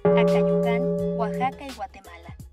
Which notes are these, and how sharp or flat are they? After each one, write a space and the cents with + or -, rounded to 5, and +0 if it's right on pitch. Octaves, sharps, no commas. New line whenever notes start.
F3 +0 G#4 +5 D5 -20